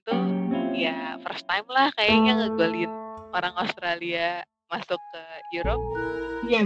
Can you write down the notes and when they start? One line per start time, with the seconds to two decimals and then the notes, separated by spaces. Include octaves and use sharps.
0.11 F#3 A#3 C#4 G4 C#5 G5
0.51 C4 C#4 E4 F4
2.08 A3
4.92 G#5
5.64 A#1 A4 A#5
5.95 E4 A#4 F#6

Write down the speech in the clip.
tuh, ya first time lah kayaknya ngegolin orang Australia masuk ke Europe. Iya